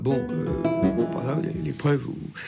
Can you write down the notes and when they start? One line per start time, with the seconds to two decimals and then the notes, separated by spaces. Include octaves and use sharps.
0.11 B3
0.29 B3
0.47 E3
0.64 E4
0.82 F#2 G#3
0.97 A#2
1.00 E3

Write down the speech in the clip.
Bon, euh, par là, les, les preuves, vous,